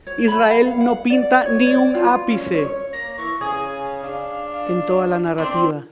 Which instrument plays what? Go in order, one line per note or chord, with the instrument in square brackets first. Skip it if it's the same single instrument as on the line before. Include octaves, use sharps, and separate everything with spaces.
[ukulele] C#5
B5
F#5
F5
F#5
D5
C#5
D5
F4
C#4
C#5
[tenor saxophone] A#3 [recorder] A#6
[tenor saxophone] E3 [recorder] C#6
[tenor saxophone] C#3 [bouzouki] G#4 [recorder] G#5
[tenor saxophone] D4 [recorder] F5
[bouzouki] C4 [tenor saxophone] D4 [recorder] C6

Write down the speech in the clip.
Israel no pinta ni un ápice en toda la narrativa.